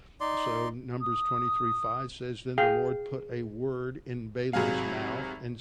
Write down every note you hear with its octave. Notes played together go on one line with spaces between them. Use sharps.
D#4 D5 C6
D#6
G#4 F5 G5
G#1 C3 F#3 G#4 F5